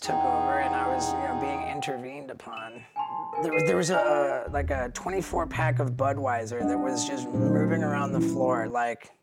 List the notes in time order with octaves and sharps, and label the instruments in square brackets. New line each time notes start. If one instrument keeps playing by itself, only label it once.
[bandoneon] E2 D#4 G#4 [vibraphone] F#5 G5
[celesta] E7 F#7
G#5 A5 C6
A#4 G#5
B4 C7 D#7
A#6
F4 D5 G#5 A#5 F6 F7
[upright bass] D#1
G3
D4
C4
B2
G#2
[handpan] G3 D4 D#5 F#5
A#2 F#3 A3 C#4 D#4 C5
E3 C#4 E4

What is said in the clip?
took over and i was you know being intervened upon there, was- there was a, a like a 24 pack of budweiser that was just moving around the floor like